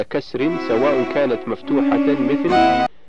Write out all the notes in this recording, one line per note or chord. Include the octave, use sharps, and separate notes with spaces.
C4 E4 F#4
C#4 D4
D#2 C4 E4 D#5 F#5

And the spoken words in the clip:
كسر سواء كانت مفتوحة مثل